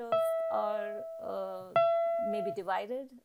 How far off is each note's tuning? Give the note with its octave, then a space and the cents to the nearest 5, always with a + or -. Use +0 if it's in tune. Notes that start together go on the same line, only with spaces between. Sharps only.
E5 -10
E5 +35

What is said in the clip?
of are uh, maybe divided.